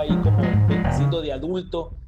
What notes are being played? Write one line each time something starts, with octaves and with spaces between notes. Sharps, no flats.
F3 G#3
G#2
F3 G#3
G#2
F3 G#3
E1
C#3